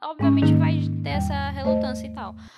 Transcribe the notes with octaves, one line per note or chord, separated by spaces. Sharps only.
G#2 G#3 C#4
G#2 D#3 A#3 D#4
E2 G3
A3 C5 D#5